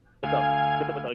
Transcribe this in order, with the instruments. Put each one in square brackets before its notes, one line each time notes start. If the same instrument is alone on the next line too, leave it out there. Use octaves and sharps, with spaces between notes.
[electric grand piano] D2 [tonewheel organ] F5 G#5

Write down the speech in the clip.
Betul, betul betul.